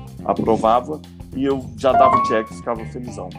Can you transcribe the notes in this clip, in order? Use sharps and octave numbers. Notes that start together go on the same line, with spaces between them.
F5
C6
C#6